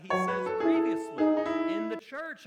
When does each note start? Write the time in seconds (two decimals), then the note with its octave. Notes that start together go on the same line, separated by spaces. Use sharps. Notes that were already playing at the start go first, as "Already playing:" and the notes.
0.10 F#3 C#5
0.28 B4
0.46 A4
0.60 E4 G#4
0.74 A4
1.18 D#4 G#4
1.37 D#4
1.46 E4